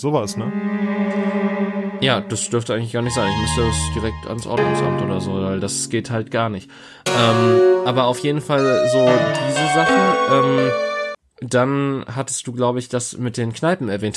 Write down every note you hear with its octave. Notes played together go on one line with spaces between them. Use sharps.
G3 G#3
D#2 G#5 A#5 C6
A#2 C#3 G#3 G4
F#3 A#3 F#4
D#5
D3 E3 D5
A#5
C5 F#5 C#6
A3 C4 B4
D5